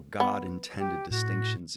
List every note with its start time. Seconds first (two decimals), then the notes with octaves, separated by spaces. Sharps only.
0.20 B3
0.78 G4 G5
1.11 A2 F#4